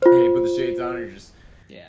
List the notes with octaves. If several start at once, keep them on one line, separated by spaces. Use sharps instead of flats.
F4 C5